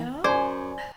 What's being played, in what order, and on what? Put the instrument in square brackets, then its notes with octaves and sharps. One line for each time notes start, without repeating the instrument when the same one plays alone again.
[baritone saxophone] F#2 [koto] C5 [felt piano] D5 G#5 [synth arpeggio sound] D6 G#6